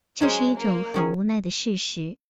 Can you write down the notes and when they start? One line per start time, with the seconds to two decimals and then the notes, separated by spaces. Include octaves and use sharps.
0.21 F#3 G#3 C#4 G#4 C5
0.58 A#3
0.94 D#3 F#3 C#4 G#4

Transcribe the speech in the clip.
这是一种很无奈的事实。